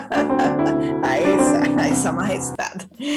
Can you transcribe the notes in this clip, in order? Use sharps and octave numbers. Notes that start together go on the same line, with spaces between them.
D2 D4
D2 C4
D3 D4
D2 E4
C3
D2
D2 E4
D2
D4
D2
C4
E3 D4
C3
E2
C2